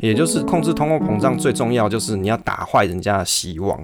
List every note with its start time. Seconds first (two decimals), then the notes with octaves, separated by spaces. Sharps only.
0.13 G#3 B3
0.35 A3 C#4
0.57 A3 C#4
1.00 D#3 F#3
1.21 D#3 F#3